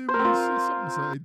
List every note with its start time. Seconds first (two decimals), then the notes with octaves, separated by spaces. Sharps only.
0.09 C5
0.14 A#4
0.19 C4
0.25 F4